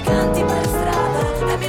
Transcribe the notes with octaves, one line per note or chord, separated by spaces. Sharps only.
D#2 D#3 G#3 B3 B4 D#5
G#4 B4
F4 G#4
G#4 B4
A#4 D5
F#4 A#4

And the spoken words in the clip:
canti per strada e mi